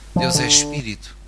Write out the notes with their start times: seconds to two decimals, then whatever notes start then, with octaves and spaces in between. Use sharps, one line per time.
0.16 F3
0.35 D3